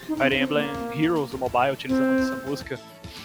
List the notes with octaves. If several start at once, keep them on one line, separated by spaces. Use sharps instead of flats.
D#4
C4
C4
A#3
C4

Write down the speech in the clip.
Fire Emblem Heroes do mobile utiliza muito essa música.